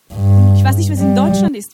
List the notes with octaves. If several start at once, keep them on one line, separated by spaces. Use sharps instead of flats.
G2
G3